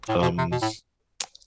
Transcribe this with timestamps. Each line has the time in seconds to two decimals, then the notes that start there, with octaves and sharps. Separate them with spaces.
0.09 A2
0.22 B2
0.38 C3
0.52 B2
0.62 A2